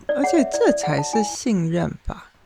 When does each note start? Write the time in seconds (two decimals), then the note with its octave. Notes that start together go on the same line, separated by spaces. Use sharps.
0.09 D5
0.24 G#4 C#5 F#5
0.39 E5
0.54 E4 D5
0.69 D5
0.83 G#4 C#5 F#5
0.98 A5
1.13 E4 G#5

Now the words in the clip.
而且这才是信任吧？